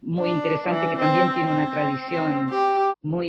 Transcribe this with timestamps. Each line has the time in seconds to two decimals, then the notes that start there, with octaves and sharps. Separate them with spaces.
0.19 D4
0.70 E3
0.99 C4
1.46 C4
2.11 C4
2.49 G4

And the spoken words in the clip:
muy interesante, que también tiene una tradición muy